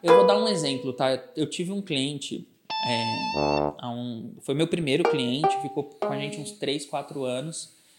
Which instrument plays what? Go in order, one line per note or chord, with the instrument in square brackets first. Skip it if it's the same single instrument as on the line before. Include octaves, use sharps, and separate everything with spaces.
[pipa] A#3 G#4 B4
[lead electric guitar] A5
[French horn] D2
[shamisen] A#4
G4
G#3